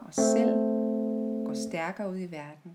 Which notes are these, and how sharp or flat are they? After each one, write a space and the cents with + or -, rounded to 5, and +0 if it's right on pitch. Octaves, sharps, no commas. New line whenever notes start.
A3 +0 C4 +0